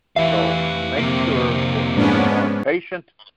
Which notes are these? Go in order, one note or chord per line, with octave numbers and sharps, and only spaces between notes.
E3 G4 E5 F5
F2 C3 A#3
G#2 B3 C#4 D4